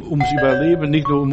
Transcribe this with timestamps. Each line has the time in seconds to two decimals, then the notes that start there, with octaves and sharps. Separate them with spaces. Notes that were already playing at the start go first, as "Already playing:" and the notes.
0.20 F#5
0.37 D5
0.51 C#5
1.05 C#6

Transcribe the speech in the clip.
ums Überleben, nicht nur um